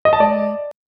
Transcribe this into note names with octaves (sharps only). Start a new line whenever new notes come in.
D#5
A5
D5